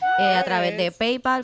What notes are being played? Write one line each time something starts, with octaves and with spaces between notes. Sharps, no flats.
F#5